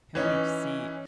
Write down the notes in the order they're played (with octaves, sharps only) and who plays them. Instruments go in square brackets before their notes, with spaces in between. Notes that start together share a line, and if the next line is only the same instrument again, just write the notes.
[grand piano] E3 C#4 D#4